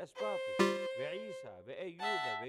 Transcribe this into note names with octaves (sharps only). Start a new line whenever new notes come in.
C5
G3 F4 G4
E5 F#5 A5